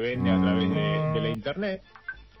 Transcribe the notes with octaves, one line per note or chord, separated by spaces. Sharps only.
F#2
D#3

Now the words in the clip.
vende a través de, la internet,